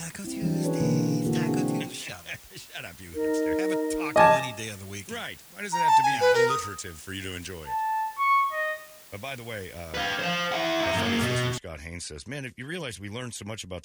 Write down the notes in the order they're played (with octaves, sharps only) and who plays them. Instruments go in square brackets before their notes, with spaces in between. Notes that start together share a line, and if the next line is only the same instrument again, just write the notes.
[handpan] C4 E4
E3 F#3 G#3 D4
C#4 F4 G#4 B4 C#5
B2 D3 E3 A#3
D3 A#3 B3 E4 F#4 A4
C4 D4 F#4 G#4
[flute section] D#4 A#4
[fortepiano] D#5 G#5 A5 [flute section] D6 F6
[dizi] A#5
A5
G#5
B4
A#4
D#6
[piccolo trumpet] A5
C#6
D#5
[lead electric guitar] B4 F5
C5 F5
E4 F#5
E5 A#5
F#2 A#3
B2